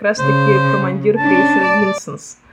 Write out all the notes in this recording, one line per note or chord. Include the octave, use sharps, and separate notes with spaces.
C#3 C5
C#4 D4 A5
D5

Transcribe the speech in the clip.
раз-таки командир крейсера Винсенс.